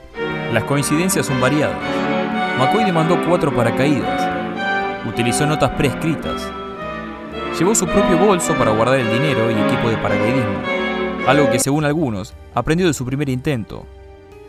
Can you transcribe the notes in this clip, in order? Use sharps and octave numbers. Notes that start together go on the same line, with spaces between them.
D#3 F#3 A3 A#4
G3 A#3 D4
G3 B3 D4 C5
D3 F#3 A3 C#4 F#5
F#3 A3 D4 F#5
E3 G3 C4
F#3 A3 C4
D3 F3 A3 C#4 F#5
G3 B3 D4 G5
G3 C4 F#5
F3 G#3 B3 D4
G3 B3 D4 E5
E3 A3 D4 D#5
D3 F3 A#3 D4 E5
E3 G#3 B3 D#5
D#3 G3 C4 D5
G3 C4 C#5
D#3 G#3 C#4
G3 B3 D4 C5
F#3 A3 C4 C#5
F3 A3 C4 C#5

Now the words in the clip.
Las coincidencias son variadas. McCoy demandó cuatro paracaídas. Utilizó notas prescritas Llevó su propio bolso para guardar el dinero y equipo de paracaidismo, algo que según algunos aprendió de su primer intento.